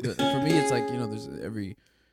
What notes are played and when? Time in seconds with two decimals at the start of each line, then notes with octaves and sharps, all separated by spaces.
0.19 C#4
0.50 G#4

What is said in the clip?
For me, it's like you know, there's every